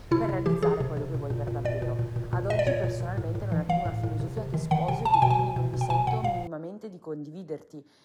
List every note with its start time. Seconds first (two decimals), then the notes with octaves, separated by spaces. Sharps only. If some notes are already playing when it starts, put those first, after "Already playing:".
0.11 C3 E4
0.29 C3
0.46 E3 G4
0.62 E3 G#4
0.80 C3
0.97 C3
1.14 A#2
1.30 A#2
1.48 A#2
1.65 A#2 D5
1.82 A#2
1.99 A#2
2.16 A#2
2.33 A#2
2.50 A#2 D#5
2.59 D5
2.67 A#2 C#5
2.84 A#2
3.00 A#2
3.17 A2
3.35 A2
3.52 E3
3.69 E3 F5
3.85 A2
4.03 A2
4.20 C3
4.37 C3
4.54 D#3
4.71 D#3 F#5
4.88 C3 G5
5.05 C3 A5
5.14 G#5
5.22 B2 G5
5.30 G#5
5.39 B2
5.56 B2
5.74 B2
5.81 G5
5.90 B2 G#5
6.07 B2 F#5
6.24 A#2 F5